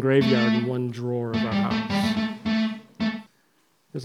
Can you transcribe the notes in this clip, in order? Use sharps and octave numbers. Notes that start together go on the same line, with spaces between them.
A3
A3
G3
A3
G3
A3
A3
A3
A3